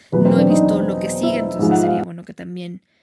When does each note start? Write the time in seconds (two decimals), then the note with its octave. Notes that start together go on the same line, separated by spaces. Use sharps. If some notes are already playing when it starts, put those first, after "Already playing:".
0.12 E2 B2 F#3 B3 B4
0.25 C4 C5
0.38 D4 D5
0.50 D#4 D#5
1.23 E4 E5
1.59 G#2 F3 G#3
1.71 F#5
1.83 F5